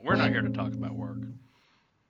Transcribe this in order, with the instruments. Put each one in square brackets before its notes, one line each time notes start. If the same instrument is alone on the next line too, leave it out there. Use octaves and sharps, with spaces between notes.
[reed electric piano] F2 A#2 G#3 C4 C#4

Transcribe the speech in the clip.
We're not here to talk about work.